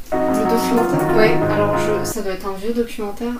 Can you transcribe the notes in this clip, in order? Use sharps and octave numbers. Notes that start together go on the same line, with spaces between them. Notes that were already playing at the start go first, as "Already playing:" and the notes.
F2 D#4 F#4
F2
F#3
F2
F#3 F4
D#3
F#4
F2 F4
D#3
G#2 D#4
G#2
G#2 F4